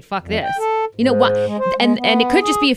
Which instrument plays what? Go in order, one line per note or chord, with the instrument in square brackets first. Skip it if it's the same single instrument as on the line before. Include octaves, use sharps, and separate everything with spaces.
[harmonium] F2
G5
A4
G#2
G#3
C5
G#3
B3
G#4